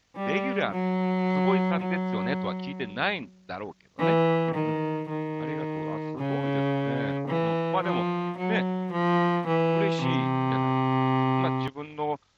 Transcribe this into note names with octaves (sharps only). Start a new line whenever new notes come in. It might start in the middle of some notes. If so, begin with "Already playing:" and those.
G3
F#3
F#3
E3
D#3
D#3
C#3
E3
F3
F#3
F3
E3
C3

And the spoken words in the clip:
レギュラー坪井さんですよね、とは聞いてないんだろうけどね。うん。ありがとう。あ、すごいですね。うん。まあでも、ね、嬉しいじゃないですか。まあ自分の、